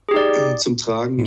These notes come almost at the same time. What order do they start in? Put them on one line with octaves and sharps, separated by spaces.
G#4 G4 D#4 D5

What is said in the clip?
äh, zum Tragen, wie mhm.